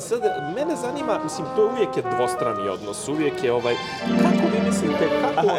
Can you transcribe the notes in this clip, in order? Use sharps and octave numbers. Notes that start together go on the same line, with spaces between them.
F#5
F3
D#4
C4
F#4
D#5
F#4
G5 A5 C6 G6 A6
F2 G3 A#3 D5 E5
D4 A4 C#5 D5